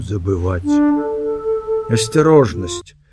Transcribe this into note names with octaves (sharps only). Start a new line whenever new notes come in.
D4
A4
F4